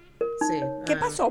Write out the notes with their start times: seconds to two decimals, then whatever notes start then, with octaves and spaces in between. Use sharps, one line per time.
0.21 A#4
0.41 D#4
0.62 C#5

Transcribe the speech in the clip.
sí. ¿Qué um, pasó?